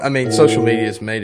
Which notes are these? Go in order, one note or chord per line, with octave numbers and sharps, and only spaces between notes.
A2 F4 A#4 F#5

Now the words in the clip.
I mean, social media has made